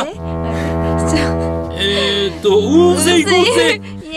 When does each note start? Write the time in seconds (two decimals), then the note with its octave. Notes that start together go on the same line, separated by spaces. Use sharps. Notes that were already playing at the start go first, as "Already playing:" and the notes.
0.15 E2
1.68 E2
2.46 F#2
3.22 G2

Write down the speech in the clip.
あれ？あれ？ちょえー、っと運勢行こうぜイイエーイ。